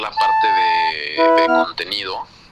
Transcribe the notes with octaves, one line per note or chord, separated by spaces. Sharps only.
A5
E4 B4
B3 E4 F6